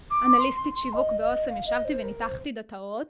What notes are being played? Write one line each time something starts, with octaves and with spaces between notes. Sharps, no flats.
D6
C6
C6
C6
D#5
D#5
F5
D#5
C5
A#4
C5